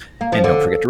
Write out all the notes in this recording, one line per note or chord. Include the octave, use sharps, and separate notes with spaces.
A#3
F3
D3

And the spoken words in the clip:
And don't forget to